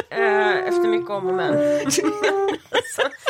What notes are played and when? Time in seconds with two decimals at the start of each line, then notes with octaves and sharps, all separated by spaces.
0.16 G4
0.42 F#4
0.69 F4
1.22 F#4
1.48 D4
2.01 G#4
2.27 G4